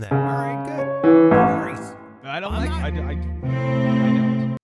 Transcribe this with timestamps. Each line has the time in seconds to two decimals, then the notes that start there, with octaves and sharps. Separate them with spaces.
0.11 C#3
0.78 C#5
1.04 E3
1.31 A1
2.50 D#2 F3
3.43 A2 C3 C4